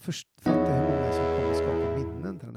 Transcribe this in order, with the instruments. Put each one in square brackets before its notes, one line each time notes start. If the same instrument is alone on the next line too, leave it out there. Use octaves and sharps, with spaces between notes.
[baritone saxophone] E2 [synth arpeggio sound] F3 B3 D#4 [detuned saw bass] E4 [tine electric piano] C#5 D#5 F#5